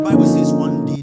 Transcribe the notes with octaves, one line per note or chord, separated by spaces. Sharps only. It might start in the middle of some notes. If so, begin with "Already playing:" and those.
Already playing: D#4
D3 F3 A#3 C#4